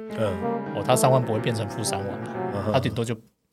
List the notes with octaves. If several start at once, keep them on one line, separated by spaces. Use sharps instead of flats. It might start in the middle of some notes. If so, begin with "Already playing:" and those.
Already playing: A3
G#3
G3
C#3 A#3
D#3
E3 A3
F#3
C3
A#2
A#2
C3
C#3 G3
B2
A2
A#2
C3 F#3